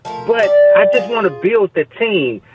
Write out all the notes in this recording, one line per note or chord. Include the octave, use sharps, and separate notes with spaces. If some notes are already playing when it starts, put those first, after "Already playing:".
F3 A3 A#4
G3 D5
F4 G4 G#4